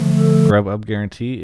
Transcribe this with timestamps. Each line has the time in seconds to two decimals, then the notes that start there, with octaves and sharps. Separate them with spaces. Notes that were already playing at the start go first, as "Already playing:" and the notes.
Already playing: D3 F3 A3
0.18 A4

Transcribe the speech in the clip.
Grubhub guarantee.